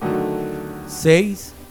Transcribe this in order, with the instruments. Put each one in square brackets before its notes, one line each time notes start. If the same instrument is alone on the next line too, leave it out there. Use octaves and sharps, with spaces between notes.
[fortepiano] D3 D#3 F#3 A3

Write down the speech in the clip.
Seis